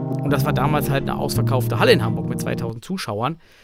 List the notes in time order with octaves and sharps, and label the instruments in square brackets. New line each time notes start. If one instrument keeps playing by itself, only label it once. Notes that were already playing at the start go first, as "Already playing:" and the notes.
Already playing: [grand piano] C3 D#3
C3
[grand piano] C2 [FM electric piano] C#3
[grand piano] C2
A#3
F3
G#2
F3
[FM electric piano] A#2 [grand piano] D#4
[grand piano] G#3
D#4
F2
D#3
A#3
F2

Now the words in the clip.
Und das war damals halt eine ausverkaufte Halle in Hamburg mit 2000 Zuschauern.